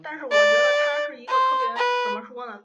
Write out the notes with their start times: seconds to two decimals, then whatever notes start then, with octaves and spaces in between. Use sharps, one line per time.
0.32 D5
1.28 C5
1.76 B4